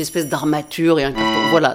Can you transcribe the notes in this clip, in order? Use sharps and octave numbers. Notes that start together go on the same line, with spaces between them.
A2 B5